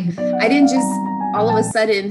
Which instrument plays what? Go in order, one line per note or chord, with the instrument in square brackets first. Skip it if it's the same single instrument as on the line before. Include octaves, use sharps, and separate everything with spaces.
[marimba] F#3 B3 D#4 [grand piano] D5
[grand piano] F#5
F#5
F5
[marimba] G3 C4 D#4 [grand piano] A#5
[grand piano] A#5
A#5
G#5
[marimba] A#2 F3 G#3 [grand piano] G5
[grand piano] A5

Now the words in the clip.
Mhm. I didn't just all of a sudden